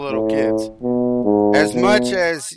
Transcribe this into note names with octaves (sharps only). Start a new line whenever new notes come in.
A2
B2
G#2
B2